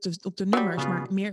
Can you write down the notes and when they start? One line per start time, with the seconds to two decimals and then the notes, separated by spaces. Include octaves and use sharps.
0.53 F#3 G3
0.77 C#3 B3 F4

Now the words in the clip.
de, op de nummers, maar meer